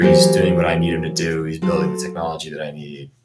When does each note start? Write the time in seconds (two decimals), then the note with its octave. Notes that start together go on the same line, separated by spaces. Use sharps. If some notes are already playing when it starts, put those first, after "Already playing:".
0.01 E3 F#3 A#3 G4 C5 C#5
1.62 F#3 F4 A4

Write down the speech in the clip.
He's doing what I need him to do. He's building the technology that I need.